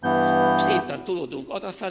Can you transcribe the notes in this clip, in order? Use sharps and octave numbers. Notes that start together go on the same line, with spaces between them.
G2 E3 B3 G6